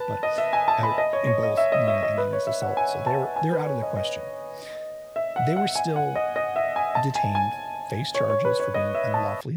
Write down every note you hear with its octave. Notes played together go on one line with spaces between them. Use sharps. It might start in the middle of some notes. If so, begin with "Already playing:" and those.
Already playing: B4 A5
D#5
E5
G#5
A5
B5
D#5
C#5
C#5
D#5
E5
D#5
E5
D#5
B4
C#5
E5
F#5
G#5
A5
G#5
B4
C#5
D#5
D#5
E5
F#5
F#5
G#5
F#5
D#5
D#5
E5
G#5
A5
G#5
G#5
C#5
C#5
B4
C#5
D#5
E5
A5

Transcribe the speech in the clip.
but uh, in both Nina and Annie's assault. So they were they're out of the question. They were still detained, faced charges for being unlawfully